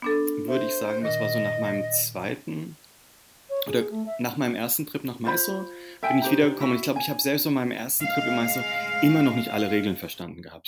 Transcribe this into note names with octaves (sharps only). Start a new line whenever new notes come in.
B3 D4 A4
C5 E5
A#2 D#3 D#5
C#5
G#4
A3
E5
F4 C5 B5
E5 G5 G#5
D#4 G4 C5
E4 F#4
G#5
G#3 F5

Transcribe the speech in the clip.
würde ich sagen, das war so nach meinem zweiten oder nach meinem ersten Trip nach Mysore bin ich wiedergekommen und ich glaube, ich habe selbst bei meinem ersten Trip in Mysore immer noch nicht alle Regeln verstanden gehabt.